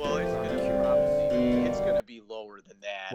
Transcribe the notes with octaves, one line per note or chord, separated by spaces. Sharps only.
F3 A3 A#3 G4
B4
G3 C4 F4
D3 F#5
B2 D5 F#5 C6
G3 A#3 F#5